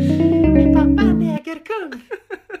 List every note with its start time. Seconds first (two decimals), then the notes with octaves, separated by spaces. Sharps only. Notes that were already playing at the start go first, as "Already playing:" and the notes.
Already playing: F#2 D#3 F#3 B3 C#4
0.10 D#4
0.20 E4
0.32 E4
0.44 C#2 C#3 F#3 D#4
0.55 C#4
0.66 D#4
0.77 C#4
1.01 A3
1.12 E3